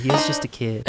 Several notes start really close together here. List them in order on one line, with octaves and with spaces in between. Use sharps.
D4 D#4 C5